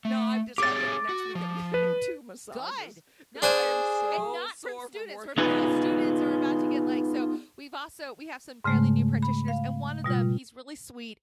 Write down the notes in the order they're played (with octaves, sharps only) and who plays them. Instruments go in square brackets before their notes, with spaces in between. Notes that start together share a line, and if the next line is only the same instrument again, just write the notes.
[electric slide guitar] A3
[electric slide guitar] G4 G#4 C#5 [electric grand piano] D6 A6
[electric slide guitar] F#4
F3
[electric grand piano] B4
[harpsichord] D4 C5 G#5 [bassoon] G#4
[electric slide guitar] B3 D#4 F4 G#4 B4
[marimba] G#2 C#3 G#3 A3
B5
F5
B2 G3 F4